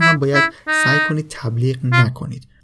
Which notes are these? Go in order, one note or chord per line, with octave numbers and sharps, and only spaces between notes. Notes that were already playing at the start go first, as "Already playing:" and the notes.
E4
E4
D#4
F4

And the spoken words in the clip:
هم باید سعی کنید تبلیغ نکنید.